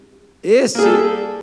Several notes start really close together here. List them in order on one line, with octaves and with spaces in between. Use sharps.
A#3 G#4 G3 A4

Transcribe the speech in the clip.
Este